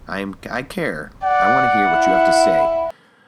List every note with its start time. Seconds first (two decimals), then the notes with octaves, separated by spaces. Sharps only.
1.24 D5 F#5
1.87 E4